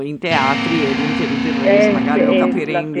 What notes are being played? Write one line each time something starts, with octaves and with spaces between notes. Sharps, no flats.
A#3 C4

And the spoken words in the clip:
in teatri e dunque tutto il resto, eh, magari lo capiremo di